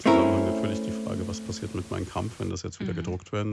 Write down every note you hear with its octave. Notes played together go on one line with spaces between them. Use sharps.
A3 C4 C#4 E4 A#4